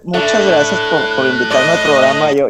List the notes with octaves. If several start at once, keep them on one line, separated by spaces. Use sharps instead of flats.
A2 A3 D4 F#6
D5 D#5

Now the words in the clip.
muchas gracias por, invitarme al programa. Yo,